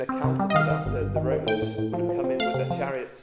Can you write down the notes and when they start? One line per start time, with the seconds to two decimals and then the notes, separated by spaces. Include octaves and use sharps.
0.09 C4
0.24 C3
0.39 G3
0.50 D#5
0.55 D#3 F5
0.70 D#3
0.86 G1
1.01 G1
1.16 D#3
1.31 D#3
1.47 A2 G5
1.62 A2
1.78 A2
1.94 F3
2.09 F3
2.24 C4
2.40 A3 F5
2.54 C3
2.70 F3